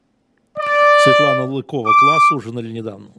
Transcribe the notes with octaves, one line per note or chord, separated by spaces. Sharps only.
D5
D6